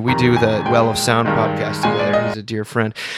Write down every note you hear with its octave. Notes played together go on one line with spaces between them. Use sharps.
F2 C3 D#3 A#5
G#5
A#2 G#3 G5
G2 D#3 G#3
A#2 G#3 G#5
D5
D#5